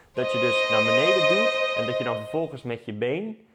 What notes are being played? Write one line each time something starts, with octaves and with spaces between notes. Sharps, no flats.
C5 D#5